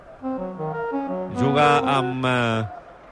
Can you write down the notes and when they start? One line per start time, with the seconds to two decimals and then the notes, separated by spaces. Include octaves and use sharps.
0.22 C4
0.38 F#3
0.58 D#3
0.73 A#4
0.92 C#4
1.09 F#3
1.35 B3
1.62 A#4
1.80 C4
1.95 F#4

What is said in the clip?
juga amb eh,